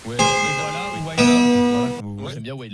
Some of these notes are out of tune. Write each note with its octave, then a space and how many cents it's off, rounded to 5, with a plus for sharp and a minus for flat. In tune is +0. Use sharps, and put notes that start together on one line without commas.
G#4 -30 C5 +0
B3 -30 E4 -40